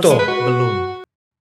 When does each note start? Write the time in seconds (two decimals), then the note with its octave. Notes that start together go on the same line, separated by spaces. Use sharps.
0.10 G#3
0.19 B4
0.28 F#4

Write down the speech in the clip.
Betul. belum?